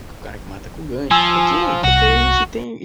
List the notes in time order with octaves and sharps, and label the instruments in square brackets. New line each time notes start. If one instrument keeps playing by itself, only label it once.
[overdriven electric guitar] F3 [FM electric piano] G#5 E6
[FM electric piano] C2 [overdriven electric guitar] F#4